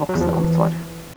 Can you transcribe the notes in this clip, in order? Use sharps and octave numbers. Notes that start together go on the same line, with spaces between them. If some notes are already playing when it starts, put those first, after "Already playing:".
F#3
E2
F3
E3